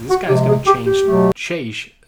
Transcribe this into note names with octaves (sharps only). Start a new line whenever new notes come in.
F#4
C3 F3 G#3 G4
G#4
G4
G4
B2 F#3 A3